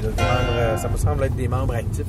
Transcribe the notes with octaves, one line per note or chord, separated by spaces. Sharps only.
B2 C4 F4